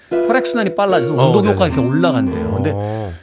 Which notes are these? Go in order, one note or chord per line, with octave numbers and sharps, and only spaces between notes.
F4 B4 E5
F4 A#4 C#5
C3 C4
D#2 A2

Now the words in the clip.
혈액순환이 빨라져서 어, 운동 효과가 이렇게 올라간대요. 근데 어.